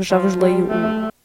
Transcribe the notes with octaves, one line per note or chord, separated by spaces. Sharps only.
F3
G3
A3